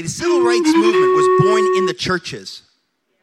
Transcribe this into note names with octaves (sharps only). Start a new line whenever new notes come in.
E4
F4
D#4
E4
F4
F#4